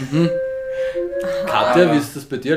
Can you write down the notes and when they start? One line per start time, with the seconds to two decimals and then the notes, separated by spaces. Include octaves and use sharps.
0.14 C5
0.95 F4
1.10 C#5
1.47 D#5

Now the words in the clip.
Mhm. Katja, Aber- wie ist das bei dir?